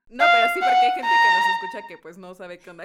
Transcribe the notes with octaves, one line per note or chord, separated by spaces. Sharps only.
F5
F#5
A#5